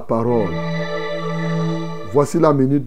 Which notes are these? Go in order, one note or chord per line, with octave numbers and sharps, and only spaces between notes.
E3 A4 D5 D6 B6